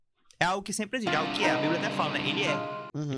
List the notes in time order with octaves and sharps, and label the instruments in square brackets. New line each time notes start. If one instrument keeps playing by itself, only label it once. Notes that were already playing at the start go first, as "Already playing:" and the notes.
[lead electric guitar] C2 D3 [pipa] F4
[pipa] B3 D#4 A#5
G#3 F4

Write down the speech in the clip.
É algo que sempre existe, é algo que é. A Bíblia até fala, né? Ele é. Uhum.